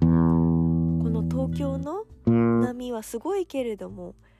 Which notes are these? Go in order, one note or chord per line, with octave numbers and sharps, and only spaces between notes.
E2
A#2